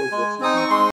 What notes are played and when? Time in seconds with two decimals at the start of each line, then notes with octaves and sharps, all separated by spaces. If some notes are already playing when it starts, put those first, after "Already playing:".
Already playing: G#5
0.12 G#3
0.40 C4 D#4 D#6
0.57 C#6
0.70 G#3 C6